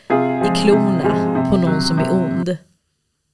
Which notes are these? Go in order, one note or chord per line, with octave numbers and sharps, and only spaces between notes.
C3 F4 G#4
F3 G#3
C3
F3 G#3
C3
F#3
C3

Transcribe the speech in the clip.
i klorna på någon som är ond.